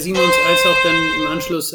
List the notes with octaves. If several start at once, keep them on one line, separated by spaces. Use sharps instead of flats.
C5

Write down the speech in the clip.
Simons, als auch dann im Anschluss